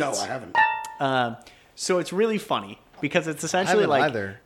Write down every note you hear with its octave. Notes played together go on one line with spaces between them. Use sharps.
A5 A#5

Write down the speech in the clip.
No, I haven't. Um, so it's really funny because it's essentially like either.